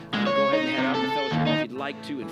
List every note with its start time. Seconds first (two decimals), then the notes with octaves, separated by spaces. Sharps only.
0.15 G#3
0.27 C#5
0.53 D#4
0.79 C3
0.95 A4
1.31 D#2
1.46 D#4